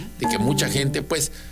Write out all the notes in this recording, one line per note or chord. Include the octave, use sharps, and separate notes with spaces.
A#3 D#4
G3
D3
D3